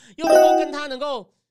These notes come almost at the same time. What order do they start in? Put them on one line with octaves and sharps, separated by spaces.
E4 G5 D#5 F#4 F#5